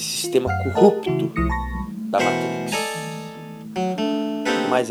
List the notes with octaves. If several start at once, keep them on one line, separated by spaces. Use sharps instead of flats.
F4
F#2 F5 F#5 F6 C7
G4 G#4 A#4 D#5 F#5 A5
C#3 E3 E4 F#4
C2 F3 E4 D#6 A#6 C#7
B1 A5 B5 C#6 A#6
B2 E3 A#4 C5 B5 C#6
A4 D5 D#5 G#5 A#5
F#3
A3
A#3 C4 D#4 G4 A4 B4